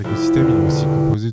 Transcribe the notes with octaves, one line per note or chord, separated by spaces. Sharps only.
F1 E4 G4
E2 D3
E1